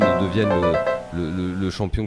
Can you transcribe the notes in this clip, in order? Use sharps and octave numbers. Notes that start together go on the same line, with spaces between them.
B2 F#3 C4 C5 E5
D5
A4 C5
B4 D5
C5 E5
C5 E5